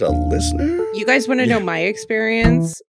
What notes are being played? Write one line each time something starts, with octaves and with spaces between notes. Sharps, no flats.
D#2 D4 F5
A4
E3